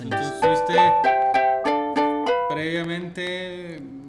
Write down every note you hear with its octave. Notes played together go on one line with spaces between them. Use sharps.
E4 G4 D5
B4 D5 A5
B4 D5 A5
G4 C5 E5 G5
G4 C5 E5 G5
D4 A4 D5 F5
D4 A4 D5 F5
B4 F5 B5